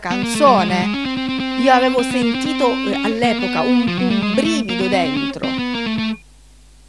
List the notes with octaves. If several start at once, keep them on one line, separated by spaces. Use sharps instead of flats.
B3
A#3
A3
G3
G#3
G3
G#3
C#4
C4
C4
C4
C4
C4
B3
A#3
C4
C4
C#4
A#3
B3
F3
F#3
G3
G#3
A3
A3
A#3
B3
C4
C4
C#4
C4
B3
A#3
A3
A3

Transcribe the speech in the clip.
canzone, io avevo sentito eh, all'epoca un, un brivido dentro.